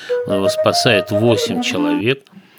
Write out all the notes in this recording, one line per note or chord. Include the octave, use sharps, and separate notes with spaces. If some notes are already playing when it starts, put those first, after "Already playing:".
B4
D#5
D#5
D#5
F5
D#5
D#5
D5
B4
A#4
A#3
B3
B3
D4